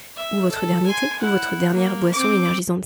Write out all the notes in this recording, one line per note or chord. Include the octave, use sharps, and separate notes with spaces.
E5
A4
G#5 C6
E4 F#5
A#3
C4 D6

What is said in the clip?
ou votre dernier thé, ou votre dernière boisson énergisante